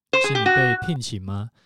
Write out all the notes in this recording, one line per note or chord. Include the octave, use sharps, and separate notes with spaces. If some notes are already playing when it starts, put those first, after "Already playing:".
C5
G#4
G4
F#4